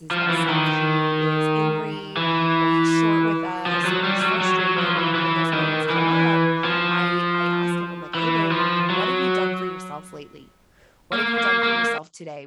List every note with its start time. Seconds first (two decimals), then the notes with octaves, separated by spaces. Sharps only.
0.11 F3
0.30 E3
0.49 D#3
2.17 E3
3.66 F3
3.85 F#3
4.04 G3
4.22 F#3
4.41 F#3
4.60 F#3
4.78 F3
4.97 E3
5.15 E3
5.53 D#3
5.90 E3
6.65 F3
8.15 E3
8.52 F3
8.90 F#3
11.13 A#3
11.38 A#3
11.63 A#3